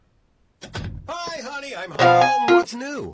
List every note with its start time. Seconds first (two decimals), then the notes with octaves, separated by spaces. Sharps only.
1.99 B2 F3 G4 F5
2.21 G#5
2.48 F4